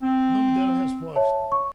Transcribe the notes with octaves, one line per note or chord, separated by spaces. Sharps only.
C4
C#5 E5 A5
C#6